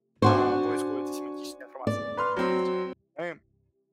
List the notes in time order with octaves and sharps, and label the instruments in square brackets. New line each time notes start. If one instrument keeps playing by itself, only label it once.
[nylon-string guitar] D4 F#4 C5 [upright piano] G#5 C#6
[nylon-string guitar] D5
[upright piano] B4 C6 F6
F#3 C4